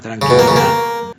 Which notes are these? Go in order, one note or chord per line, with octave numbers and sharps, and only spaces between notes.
C#3
B2
A#3
C#3
A#3